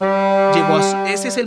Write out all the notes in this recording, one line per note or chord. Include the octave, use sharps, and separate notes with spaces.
G3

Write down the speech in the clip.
llegó a ese es el